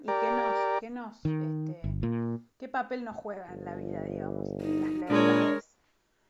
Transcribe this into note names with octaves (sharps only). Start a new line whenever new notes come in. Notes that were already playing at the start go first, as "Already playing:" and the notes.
G4 A#4 D5
D#3
G1
A#2
G1
D#4
A#2 G#3 D4 A#4 C#5